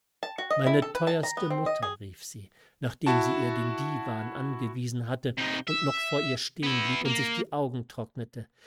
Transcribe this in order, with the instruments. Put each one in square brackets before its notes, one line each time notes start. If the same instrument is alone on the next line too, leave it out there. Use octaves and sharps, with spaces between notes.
[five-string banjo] A5
F#4
D#5
E4
A4
B4
A5
A#5
B3
C4
D#5
G#4
[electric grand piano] E4 F#4 A5
[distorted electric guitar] C3 D#4
E5
B3 E4
A#3